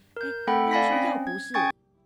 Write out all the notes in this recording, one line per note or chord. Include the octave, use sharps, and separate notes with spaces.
A#4 G6
A3 C4 A4 F#5 G5 B5
D5 F5 G#5 B5 A#6 B6
C4 C#4
G#6
C#4 G5 G#5 C#6 G#6 A6